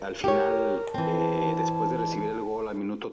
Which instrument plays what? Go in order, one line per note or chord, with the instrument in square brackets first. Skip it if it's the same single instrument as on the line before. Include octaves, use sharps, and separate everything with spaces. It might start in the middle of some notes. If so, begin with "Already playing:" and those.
[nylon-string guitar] G4 C#5 [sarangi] A#4
[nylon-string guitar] E3 C4 [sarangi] A5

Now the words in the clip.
al final, eh, después de recibir el gol al minuto